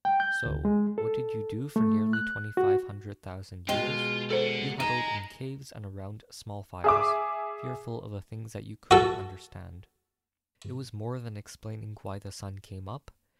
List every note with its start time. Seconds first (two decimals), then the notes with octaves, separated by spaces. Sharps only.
0.05 G5
0.20 G6
0.46 D2
0.65 G#3
0.98 A4
1.76 A3
2.13 F#6
2.57 F#4
3.69 B2 G#3 F4 G4 D#5 G5 C6
4.31 A4 C5 D5 F#5
4.80 D#4 D#5 G#5 A#5
6.84 G#4 E5 D6
8.91 F#4 A4